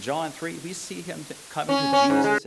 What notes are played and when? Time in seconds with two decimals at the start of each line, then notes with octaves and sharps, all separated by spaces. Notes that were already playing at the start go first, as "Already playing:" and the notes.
1.69 C#4
1.93 C#4
2.10 G#2
2.24 G#3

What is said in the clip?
John 3, we see him to, coming to Jesus